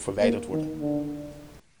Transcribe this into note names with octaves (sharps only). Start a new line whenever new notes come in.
A#3
D#3
D3